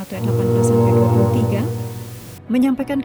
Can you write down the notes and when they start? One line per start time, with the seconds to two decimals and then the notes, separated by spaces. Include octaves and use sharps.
0.13 G2 A#2